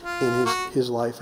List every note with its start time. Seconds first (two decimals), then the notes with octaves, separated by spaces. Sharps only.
0.01 F4
0.45 A#3 F#4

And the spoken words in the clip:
in his, his life.